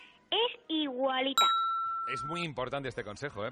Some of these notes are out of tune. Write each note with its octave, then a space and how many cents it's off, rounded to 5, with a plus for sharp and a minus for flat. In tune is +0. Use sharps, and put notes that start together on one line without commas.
E6 +30